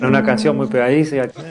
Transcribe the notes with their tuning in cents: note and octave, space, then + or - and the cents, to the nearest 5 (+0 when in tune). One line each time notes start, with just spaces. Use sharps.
A3 -35